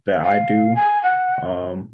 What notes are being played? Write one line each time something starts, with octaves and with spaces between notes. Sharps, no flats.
F5
G#5
F#5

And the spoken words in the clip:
that I do, um,